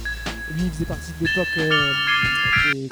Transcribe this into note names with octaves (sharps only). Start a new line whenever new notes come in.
G#6
G#6 A6 E7 G7
D6 F6 A6 C#7 F7 G7
D6 G#6 C7 C#7 D#7 G7
E6 F6 G6 G#6 B6 D7